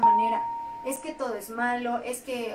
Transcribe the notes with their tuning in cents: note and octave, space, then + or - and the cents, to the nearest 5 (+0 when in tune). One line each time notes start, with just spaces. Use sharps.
A#5 -5